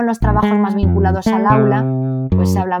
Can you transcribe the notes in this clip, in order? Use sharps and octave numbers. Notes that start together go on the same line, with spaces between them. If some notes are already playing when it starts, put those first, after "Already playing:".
A#1
G#3
F2
A3
C3
F#2